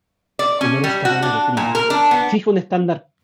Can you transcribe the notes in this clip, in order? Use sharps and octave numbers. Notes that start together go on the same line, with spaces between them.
D5
C#4
G3
F#4
D4
A#2
A#4
D4
B3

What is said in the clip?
que merezca pena de crimen. Fija un estándar